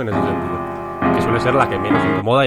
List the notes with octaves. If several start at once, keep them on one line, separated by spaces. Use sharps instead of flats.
E2 C3 F3 G#3
E2 C3 F3 G#3
F#2 D#3 G#3 C#4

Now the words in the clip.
En ese sentido. Que suele ser la que menos incomoda